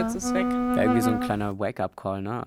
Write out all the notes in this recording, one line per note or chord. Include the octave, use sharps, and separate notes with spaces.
B3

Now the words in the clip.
jetzt ist es weg. Wäre irgendwie so ein kleiner Wake-up-Call, ne?